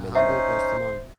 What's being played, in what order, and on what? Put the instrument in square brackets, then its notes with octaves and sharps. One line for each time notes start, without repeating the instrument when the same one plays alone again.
[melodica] C#4 D#4 [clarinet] C5 [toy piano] D#5 E5 F#5